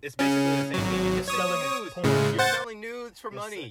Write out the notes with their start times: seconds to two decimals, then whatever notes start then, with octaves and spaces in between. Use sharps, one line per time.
0.19 C#3 C#4
0.74 G#1 F#3
1.28 C#5 D#6
2.04 A2 C#3 G#3
2.39 C5 F#5 A6